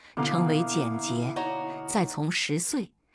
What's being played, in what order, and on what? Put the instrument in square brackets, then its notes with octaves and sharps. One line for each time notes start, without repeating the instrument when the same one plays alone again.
[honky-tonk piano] B2 D3 [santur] A#3 F5 [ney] E4
[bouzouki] D#4 F#4 C#5